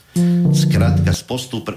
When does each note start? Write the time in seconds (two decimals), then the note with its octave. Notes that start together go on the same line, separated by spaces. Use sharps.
0.16 F3
0.45 D3
0.74 F#2